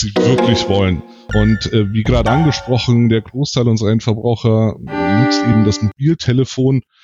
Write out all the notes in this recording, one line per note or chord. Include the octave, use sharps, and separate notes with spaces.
F#3 B3 D#4 F#4 A#4 B4
A#3 F4 C5 G#5
G#1 F6 A6
G#1 D#2
C#5 F#5 G5 A5 F6
D4 G4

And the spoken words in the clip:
sie wirklich wollen. Und äh, wie gerade angesprochen, der Großteil unserer Endverbraucher nutzt eben das Mobiltelefon